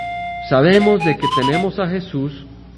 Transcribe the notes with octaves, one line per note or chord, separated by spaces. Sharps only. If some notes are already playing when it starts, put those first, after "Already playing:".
Already playing: F5
D#5
F5
G#5
B5
C6
B5
F5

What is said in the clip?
Sabemos de que tenemos a Jesús